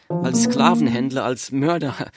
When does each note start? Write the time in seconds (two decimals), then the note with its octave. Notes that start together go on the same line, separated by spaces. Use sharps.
0.10 F3
0.22 B2
0.33 A#3
0.45 B3
0.57 A#3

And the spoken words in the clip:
als Sklavenhändler, als Mörder